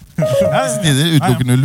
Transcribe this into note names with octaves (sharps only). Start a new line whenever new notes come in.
D#5
C#5
D#5